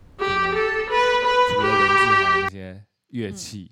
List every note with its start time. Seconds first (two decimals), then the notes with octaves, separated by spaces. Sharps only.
0.19 G4
0.55 A4
0.90 B4
1.25 B4
1.61 G4